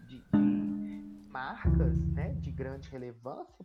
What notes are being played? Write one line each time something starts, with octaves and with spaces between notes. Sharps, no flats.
G#3 D4
F1 C#2 E3